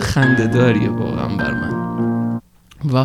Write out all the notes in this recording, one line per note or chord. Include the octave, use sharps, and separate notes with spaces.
A#2 G#6
F3 A#3
A#2
F3 A#3
A#2 G6
F3 A#3
A#2